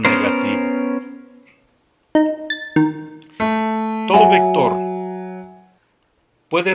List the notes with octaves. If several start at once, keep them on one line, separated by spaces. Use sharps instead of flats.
B3 C#4 A#4 C5
D#4
A6
D#3
A3
F#3 E5 F#5 G#5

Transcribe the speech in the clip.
negativo. Todo vector puede